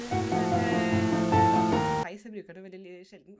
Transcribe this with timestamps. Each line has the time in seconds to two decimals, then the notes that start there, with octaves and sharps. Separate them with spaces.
0.11 A2 F#4 F#5
0.32 F3 A3 F#4 F#5
0.52 A2 F4 F5
0.72 F3 A3
0.92 A2
1.12 F3 A3
1.32 A2 A4 A5
1.53 F3 A3
1.72 D#2 A#4 A#5